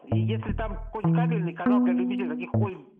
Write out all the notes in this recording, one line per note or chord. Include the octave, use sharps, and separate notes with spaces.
A2
D#1
E3
B3
A2